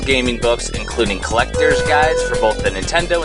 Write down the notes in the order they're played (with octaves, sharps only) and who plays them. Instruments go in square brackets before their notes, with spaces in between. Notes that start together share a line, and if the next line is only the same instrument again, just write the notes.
[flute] B4